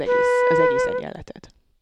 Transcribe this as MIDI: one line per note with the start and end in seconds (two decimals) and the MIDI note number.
0.06 0.97 71